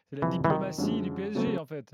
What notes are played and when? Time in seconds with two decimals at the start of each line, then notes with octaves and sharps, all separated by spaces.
0.22 F2 C3 E3 F3
0.45 E3
0.50 D#3
0.78 F#2 D3 F3 G#3
1.35 C#3 F#3 A3 C4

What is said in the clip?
diplomatie du PSG en fait.